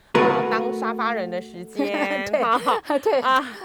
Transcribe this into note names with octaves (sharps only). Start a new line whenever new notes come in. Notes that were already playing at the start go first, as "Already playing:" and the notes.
A3 F#4 A#4 B4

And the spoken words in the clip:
呃，当沙发人的时间， 对哈 对啊，